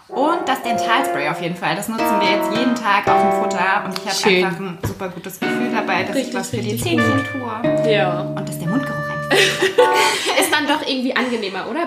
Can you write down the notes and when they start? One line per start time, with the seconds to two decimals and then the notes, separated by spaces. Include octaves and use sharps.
0.10 F3 G3 G#3 F#4
0.63 F#2 F3 F4
1.98 A#3 D#4 E4 A5
2.23 F#3 E4 C5
2.55 C4 C#4 D#5 G5
3.07 G3 E4 F#4 G4
5.42 A#3 D4 D#4 F#4 F#5
6.53 A#2 A#3
6.98 G#2 D5
7.64 D2 D3 D#4
8.67 D5
9.78 D4 F#4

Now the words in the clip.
Und das Dentalspray auf jeden Fall. Das nutzen wir jetzt jeden Tag auf dem Futter und ich habe einfach ein super gutes Gefühl dabei, dass richtig, ich was für die Zähnchen gut. tue. Ja. Und dass der Mundgeruch einfach ist dann doch irgendwie angenehmer, oder?